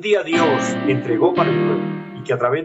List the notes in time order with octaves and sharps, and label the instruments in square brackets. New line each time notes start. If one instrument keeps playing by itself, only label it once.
[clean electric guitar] A#2 G3 C4 E4 G4 [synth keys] C#4
[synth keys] D4
E4
F4
[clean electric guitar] D#3 G3 A#3